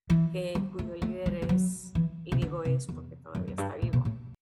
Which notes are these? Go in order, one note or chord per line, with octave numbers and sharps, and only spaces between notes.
E3
G3
A3
A3
G3
G3
F#3
E3
C3
D3
C3
E2
F#2
F#2
G2
A2
B2
A2